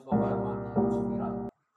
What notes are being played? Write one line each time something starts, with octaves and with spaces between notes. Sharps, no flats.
C2 A#2 G3 A#3
C2 A#2 G3 A#3